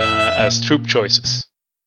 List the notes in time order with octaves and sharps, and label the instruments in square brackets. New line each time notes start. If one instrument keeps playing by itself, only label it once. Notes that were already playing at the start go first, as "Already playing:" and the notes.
Already playing: [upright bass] F2 [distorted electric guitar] E5
[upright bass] A#2
B2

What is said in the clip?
as troop choices.